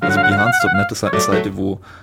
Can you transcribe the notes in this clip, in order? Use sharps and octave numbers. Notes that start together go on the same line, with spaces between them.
D3 F#3 F5
F#5
F5
F#5
F5
F#5
F5
F#5
F5
F#5
F5
C#5
F#3 A3 D5
F#3 A3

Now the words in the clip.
Also Behance.net ist halt eine Seite, wo